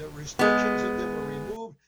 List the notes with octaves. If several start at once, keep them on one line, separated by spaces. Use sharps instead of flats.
G#3 B3